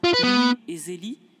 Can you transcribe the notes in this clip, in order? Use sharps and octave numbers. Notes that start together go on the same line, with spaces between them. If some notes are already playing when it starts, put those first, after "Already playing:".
F4
B4
B3